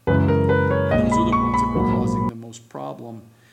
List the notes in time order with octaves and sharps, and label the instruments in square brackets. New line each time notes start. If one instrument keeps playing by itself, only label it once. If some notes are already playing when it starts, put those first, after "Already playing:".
[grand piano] F#2 C#3 E3 G#3 B4
A#4
B4
C#5
A#1 A#2 G#3 D#5
B5
C#6
B5
A#1 G#2 F#3 A#3